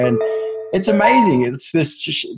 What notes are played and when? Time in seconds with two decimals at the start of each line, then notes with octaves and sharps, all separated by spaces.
0.04 A4
0.21 E5
0.88 C#5
1.04 A#5